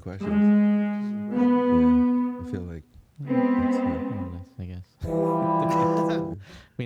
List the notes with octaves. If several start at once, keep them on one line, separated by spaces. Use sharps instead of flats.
G#3
B3
G#3 B3 C4
E3 F3 G3